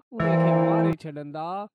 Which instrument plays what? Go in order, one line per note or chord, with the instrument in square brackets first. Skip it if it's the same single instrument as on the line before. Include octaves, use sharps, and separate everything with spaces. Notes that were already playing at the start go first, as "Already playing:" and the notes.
[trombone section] A#2 C4 C5 [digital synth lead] E3